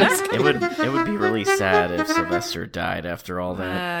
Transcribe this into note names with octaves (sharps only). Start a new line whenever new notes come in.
F#4
G4
F#4
F4
D#4
E4
F#4
G4
G#4
D#4
D#4
E4
F4